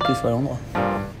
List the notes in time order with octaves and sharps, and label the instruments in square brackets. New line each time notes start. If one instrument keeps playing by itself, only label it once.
[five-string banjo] D5 F5
[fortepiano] G2 [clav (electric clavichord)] A#2 F3